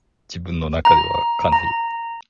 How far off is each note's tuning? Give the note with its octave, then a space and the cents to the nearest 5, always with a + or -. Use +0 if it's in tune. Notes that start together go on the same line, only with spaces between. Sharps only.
A#5 +10
A#5 -10